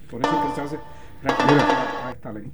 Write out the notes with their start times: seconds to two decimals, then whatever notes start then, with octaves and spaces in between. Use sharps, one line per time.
0.24 D4
1.29 C#4
1.40 D4
1.49 C#4
1.59 D4
1.70 C#4